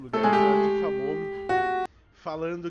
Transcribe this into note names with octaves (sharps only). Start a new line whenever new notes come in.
A3 A4
G#3 G#4
G4
F#4